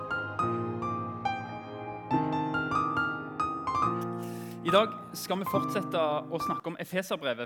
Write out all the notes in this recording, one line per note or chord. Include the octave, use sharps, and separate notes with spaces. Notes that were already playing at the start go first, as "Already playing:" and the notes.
Already playing: D#6
F6
A#2 F3 D#6
D6
G5
C3 D#3 A5
A5
F6
D6
D#6
F6
D#6
C6
D6
A#2 F3 D#6
D#6
C6
C3 D#3 D6
D6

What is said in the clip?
I dag skal vi fortsette å snakke om Efeserbrevet.